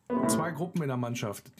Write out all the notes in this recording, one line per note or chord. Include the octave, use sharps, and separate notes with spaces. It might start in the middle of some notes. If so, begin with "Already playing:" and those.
B3
C3
A2